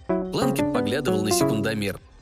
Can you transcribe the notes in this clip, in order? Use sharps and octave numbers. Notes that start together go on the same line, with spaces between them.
F#3 E4
C#3 C4
D4
B3
F#3
F4
C#3 E4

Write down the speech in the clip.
Планкет поглядывал на секундомер.